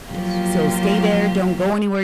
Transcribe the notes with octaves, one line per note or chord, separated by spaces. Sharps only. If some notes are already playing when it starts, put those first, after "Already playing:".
F3 F#3 A#3 F4 G4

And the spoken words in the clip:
Yes. So stay there. Don't go anywhere.